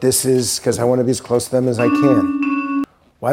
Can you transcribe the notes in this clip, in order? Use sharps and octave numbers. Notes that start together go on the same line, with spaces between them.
C#4 D4
C#4